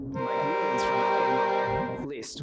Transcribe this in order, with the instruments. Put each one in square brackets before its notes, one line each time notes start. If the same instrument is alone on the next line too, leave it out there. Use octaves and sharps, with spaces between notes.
[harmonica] G3 A#4 C5